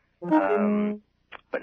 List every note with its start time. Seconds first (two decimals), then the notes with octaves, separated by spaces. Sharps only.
0.22 F3
0.31 D#4
0.40 D4
0.49 G#4
0.57 G#3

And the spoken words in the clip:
um, but